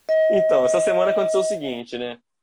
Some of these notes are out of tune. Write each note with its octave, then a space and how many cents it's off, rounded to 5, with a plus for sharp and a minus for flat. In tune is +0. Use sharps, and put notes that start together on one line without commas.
D#5 +30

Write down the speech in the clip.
Então, essa semana aconteceu o seguinte, né?